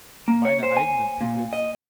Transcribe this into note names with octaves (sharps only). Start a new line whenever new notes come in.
A#3
C#5
C5
G#5
A#2
D#5